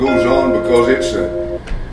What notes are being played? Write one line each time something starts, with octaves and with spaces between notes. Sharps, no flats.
F4 C5 D#5